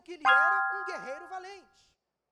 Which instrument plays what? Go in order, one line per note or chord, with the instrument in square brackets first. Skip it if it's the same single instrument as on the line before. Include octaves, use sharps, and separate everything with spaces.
[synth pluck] G5 C6 D#6 F6 G#6